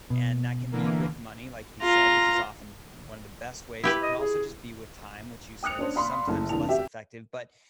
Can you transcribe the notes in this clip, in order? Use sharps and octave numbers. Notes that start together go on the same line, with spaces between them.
B2
D3 E3 A#3
F4 A#5
E4 G4 B4
D#5
G#4
G5 D#6 F#6 C#7 F7
C#4 D4 C5
D5 F5 B5 C6
F#1 A3 E4 A5
F1 D3 E3 A5 F7
F#4 G4 E5 G5